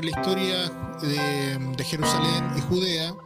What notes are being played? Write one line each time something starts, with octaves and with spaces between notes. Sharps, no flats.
C3 G5
C5 G5
C#2 A#3 D#5 B5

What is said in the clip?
la historia de, Jerusalén y Judea